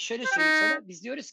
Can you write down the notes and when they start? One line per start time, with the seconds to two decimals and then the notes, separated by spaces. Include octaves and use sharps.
0.25 C5
0.31 G5
0.38 D#4